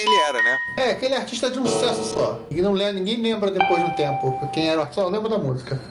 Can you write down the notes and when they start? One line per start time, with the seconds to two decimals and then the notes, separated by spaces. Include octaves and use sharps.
0.07 B5
0.39 A#6
1.65 A2 D#3 F#3
3.60 G5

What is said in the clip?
ele era, né? É, aquele artista de um sucesso só. E não lembra, ninguém lembra depois de um tempo. Quem era só lembra da música.